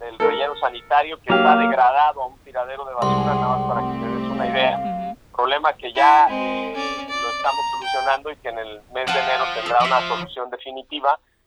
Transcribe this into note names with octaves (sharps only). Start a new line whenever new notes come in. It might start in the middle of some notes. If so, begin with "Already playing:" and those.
A4 A#4
F#3 A#3 G4 F5
C2 G#3 G#4 F#5 C6
A3 C4 G4
F5
E4
G#3 C4
C#4 D5
D5
A#5
G5
F3 F5 F#5 A5
A4
F3 D#5 E5